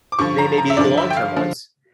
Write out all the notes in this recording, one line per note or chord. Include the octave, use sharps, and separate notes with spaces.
D6
G2 D3 F3 C#6
A#5
A#5
E5
G2 D3 F3 D5
E5
G5
F5
D3 F3